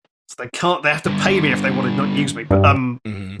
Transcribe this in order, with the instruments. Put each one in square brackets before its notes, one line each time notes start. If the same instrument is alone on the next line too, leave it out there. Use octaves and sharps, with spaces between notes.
[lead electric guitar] G2 D3
[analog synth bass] G2